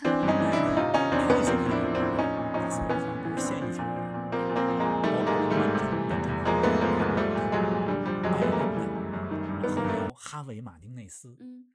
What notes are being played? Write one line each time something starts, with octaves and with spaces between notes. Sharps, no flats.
E3 C4 D4
G2
C#4 D#4
E3
D4 E4
G2
C3 D#4 F4
D#3 C#4 D#4
E2 C4 D4
E2 B3 C#4
F3 A#3 C4
A2
D4 E4
F3
C4 D4
A2
F3 C#4 D#4
A#2
F3 C#4 D#4
A#2
E3 B3 C#4
A2
E3
C4 D4
A2
F3
A#2
F3
A#2
F3 A#3 C4
A#2
A#3 C4
F3
G#3 A#3
A#2
D#3 G3 A3
G#2
G#3 A#3
D#3
G3 A3
G#2
C3
E3
E2
E2
F3 G#3 A#3
G#2 A3 B3
F3 G#3 A#3
G#2 G#3 A#3
F3 G3 A3
A#2
F3 F#3 G#3
A#2
D3 G3
F3 G3
F2 F#3 G#3
F2 A3 B3
A#3
C#3 G3 A3
E3
F#2
F#2
D#3
G2
D#3 B3
A#3
G2 A3